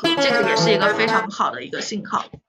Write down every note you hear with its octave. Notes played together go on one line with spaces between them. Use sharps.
E4
C#4
A#3
A3
E3
G#3
A2
A3